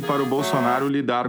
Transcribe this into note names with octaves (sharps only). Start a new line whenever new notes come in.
A#3 B3 G#4
F#3 A3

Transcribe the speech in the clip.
para o Bolsonaro lidar